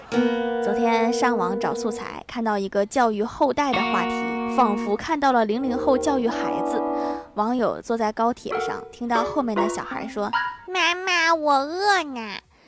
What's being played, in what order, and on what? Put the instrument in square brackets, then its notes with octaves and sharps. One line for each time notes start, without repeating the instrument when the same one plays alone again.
[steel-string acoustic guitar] A#3 B3
[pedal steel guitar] A#3 F#4
[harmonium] D#2 D#3 [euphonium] C4
[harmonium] B3 C#4 D4 [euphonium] E4
[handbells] F#4 A4 A#4 F#5
F#4 G#4 D5 D6
F4 B4 E5 A#5 C#6
C4
A#5 B5 F6 F#6 G#6 A#6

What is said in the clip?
昨天上网找素材，看到一个教育后代的话题，仿佛看到了零零后教育孩子。网友坐在高铁上，听到后面的小孩说：“妈妈，我饿呢。”